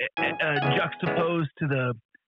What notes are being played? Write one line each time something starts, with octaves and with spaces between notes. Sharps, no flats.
G#1 F#2 E3 G#5
F#5
E2 C#3 G#3 B3 G#5
E2 C#3 G#3 B3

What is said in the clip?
uh, juxtaposed to the